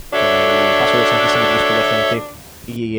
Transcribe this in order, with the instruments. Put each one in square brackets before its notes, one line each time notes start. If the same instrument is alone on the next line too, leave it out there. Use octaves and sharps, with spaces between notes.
[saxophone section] D2 D4 F#4 [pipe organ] A4 C#5 E5